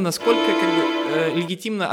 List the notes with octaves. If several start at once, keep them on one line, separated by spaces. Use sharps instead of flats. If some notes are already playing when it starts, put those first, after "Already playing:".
D4 E4 F4 A4 B4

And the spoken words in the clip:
насколько как бы э, легитимна